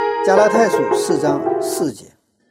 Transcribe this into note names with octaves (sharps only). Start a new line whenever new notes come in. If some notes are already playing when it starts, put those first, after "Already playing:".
Already playing: G#4 A#4
A#4 C5
A#4 C5
G#4 A#4
F#4 G#4
F#4 G#4
E4 F#4
F4 G4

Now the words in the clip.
《加拉太书》四章四节。